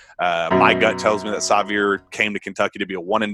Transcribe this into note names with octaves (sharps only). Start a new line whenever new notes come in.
F#2 B2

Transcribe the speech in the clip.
Uh, my gut tells me that Sahvir came to Kentucky to be a one and